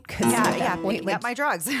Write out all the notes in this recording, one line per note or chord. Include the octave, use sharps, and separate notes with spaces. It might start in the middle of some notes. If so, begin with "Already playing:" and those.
A#2
G#2
E2
G#2
E3